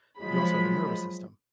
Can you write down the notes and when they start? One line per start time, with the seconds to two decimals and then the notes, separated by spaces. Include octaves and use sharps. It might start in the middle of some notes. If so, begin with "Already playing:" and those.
0.19 F3 F#3 G#3 B5